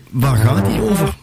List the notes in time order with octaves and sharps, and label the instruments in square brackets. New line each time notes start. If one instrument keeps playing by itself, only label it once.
[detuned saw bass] A1
A2
G2
G#1
G3